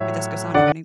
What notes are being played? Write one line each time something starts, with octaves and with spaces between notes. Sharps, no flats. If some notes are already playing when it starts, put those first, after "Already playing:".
Already playing: A2 F#3 C#5 E5
D3 D5 F#5